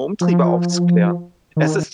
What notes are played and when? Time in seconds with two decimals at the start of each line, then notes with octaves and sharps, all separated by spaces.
0.21 F3
1.57 D#3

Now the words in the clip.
Umtriebe aufzuklären. Es ist